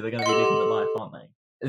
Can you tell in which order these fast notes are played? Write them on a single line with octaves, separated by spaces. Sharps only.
F#5 D#5 C6 A4 G4